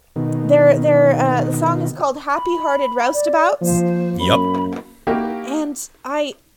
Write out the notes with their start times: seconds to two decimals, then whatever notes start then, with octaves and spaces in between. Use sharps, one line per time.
0.16 B2 D#3
2.34 B5
3.14 D5
3.61 F3 A#3 C5
4.19 F#2 B5
5.07 A#3 D#4 E4 F#4 G4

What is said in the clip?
they're they're uh the song is called Happy Hearted Roustabouts yep and I